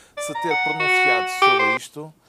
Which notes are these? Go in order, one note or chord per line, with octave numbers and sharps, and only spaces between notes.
D5
A#5
F#5
F#4
G4
C5